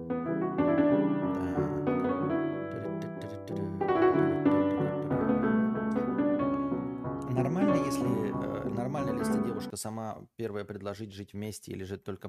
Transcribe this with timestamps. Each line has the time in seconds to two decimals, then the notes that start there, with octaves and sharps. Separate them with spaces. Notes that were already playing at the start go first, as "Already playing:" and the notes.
Already playing: E2
0.10 B3
0.25 C#3 E3 G3 E4
0.41 F#4
0.58 E2 D4
0.68 E4
0.78 D4
0.90 C#3 E3 G3
1.22 F#2
1.55 D3 F#3
1.86 F#2 B3
2.04 B3
2.09 C#4
2.19 D3 F#3
2.30 E4
2.52 G2
2.85 E3 G3
3.16 G2
3.49 E3 G3
3.80 G2 G4
3.88 F#4
3.95 E4
4.02 F#4
4.13 D3 F#3 E4
4.45 G2 D4
4.77 D3 F#3
5.10 C#2 B3
5.20 A3
5.29 B3
5.42 B2 G3 A3
5.74 C#2 A3
5.96 B3
6.07 B2 G3
6.18 D4
6.39 C#2 C#4
6.71 B2 F#3
7.04 C#2
7.37 B2 F#3
7.61 D4
7.68 C#2 C#4
8.01 B2 G3
8.33 C#2
8.65 B2 G3
8.98 D2 C#4
9.09 B3
9.19 A3
9.30 C#3 G3 B3